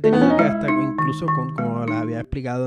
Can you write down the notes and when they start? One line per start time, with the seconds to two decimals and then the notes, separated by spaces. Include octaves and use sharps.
0.04 A3
0.13 B3
0.21 C#4
0.30 D#4
0.39 G#3 E4
0.68 D#4
0.98 D#3
1.28 D#3
1.58 G#3
1.88 D#4